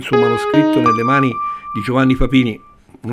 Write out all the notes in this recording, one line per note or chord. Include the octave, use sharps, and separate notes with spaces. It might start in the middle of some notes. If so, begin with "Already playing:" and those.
G#4
D#4
D6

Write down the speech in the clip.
suo manoscritto nelle mani di Giovanni Papini, un